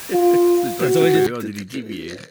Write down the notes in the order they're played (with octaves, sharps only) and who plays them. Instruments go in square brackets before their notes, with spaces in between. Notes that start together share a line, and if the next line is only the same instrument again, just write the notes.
[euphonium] F4
F#4